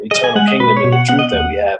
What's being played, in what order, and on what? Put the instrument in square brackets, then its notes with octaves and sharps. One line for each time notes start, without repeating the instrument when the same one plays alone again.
[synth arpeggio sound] G#4 [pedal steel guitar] D#5
[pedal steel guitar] G#5
[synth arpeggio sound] G#3 [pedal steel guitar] F#5
[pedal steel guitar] D#5
[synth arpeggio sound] B2 [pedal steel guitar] B4
[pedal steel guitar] C#5
[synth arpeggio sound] B2
[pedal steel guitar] F#5
[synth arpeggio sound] B3 [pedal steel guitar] F#5
[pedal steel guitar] D#5
[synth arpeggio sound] D#2 [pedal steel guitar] F#5